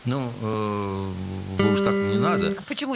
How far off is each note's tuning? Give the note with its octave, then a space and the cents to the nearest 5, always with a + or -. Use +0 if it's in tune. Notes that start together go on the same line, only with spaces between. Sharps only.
G3 +15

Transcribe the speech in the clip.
Ну, э, вы уж так не надо. А Почему?